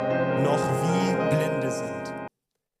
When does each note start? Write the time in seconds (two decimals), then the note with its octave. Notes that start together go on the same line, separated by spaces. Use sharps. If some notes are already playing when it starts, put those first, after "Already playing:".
Already playing: C3 G#3 C#4 C5 D#5 G5
0.10 F3 C5
0.30 A#4
0.36 G#3
0.49 G#4
0.63 C3
0.69 G#4
0.88 C#4 A#4
1.00 A#4
1.08 C5
1.14 G#3
1.20 D#5